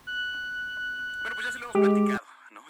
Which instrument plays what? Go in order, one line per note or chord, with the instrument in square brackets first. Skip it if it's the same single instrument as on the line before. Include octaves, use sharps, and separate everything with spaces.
[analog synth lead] F#6
[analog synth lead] G#3 [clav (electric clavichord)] G4